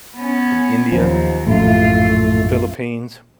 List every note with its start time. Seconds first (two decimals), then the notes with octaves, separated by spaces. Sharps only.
0.16 B3 C#4
0.92 D#2 F3 F#3
1.47 A#1 F#2 A2 A3 F4